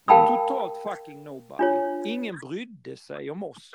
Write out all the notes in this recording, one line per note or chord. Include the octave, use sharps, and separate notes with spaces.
A#4 F5 G5 A5 B5 E6
D4 F4 C#5